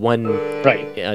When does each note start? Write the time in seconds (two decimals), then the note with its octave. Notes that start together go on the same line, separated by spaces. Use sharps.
0.25 D3 G3 G#4 A#4 B4 D5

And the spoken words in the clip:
one Right. a